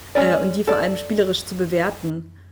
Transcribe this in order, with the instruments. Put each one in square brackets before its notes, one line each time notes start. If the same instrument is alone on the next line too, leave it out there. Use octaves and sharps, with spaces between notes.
[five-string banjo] G#3 A3 C#4 D5
A4 D5